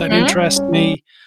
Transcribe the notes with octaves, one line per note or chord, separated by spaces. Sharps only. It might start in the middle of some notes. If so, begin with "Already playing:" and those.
Already playing: C#4
G3
G3
C#4
C#4
G3